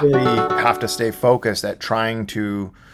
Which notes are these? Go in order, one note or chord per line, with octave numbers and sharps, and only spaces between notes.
D4 F#4
F#4 A4
F#4 A4
F#4 A4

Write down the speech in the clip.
really have to stay focused at trying to